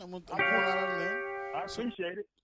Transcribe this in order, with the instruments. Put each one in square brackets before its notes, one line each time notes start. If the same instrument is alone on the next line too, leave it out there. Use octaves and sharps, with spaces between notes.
[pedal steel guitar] G4 C#5 F5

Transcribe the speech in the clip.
I'm, I'm going out on a limb. I appreciate it.